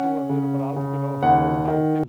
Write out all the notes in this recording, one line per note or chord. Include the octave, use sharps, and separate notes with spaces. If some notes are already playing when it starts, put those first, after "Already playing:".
Already playing: C#4 F#5
C#3
C#3
D#2 F#5
D#3